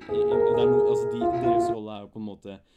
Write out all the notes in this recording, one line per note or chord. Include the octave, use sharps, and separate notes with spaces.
G#4
A#4
G#4
F4
F4